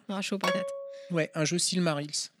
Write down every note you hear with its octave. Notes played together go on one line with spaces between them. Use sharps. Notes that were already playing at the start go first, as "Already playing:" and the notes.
C#5 C#6